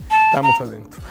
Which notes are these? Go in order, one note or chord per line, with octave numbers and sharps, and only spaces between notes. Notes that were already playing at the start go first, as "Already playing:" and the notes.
A5
A#5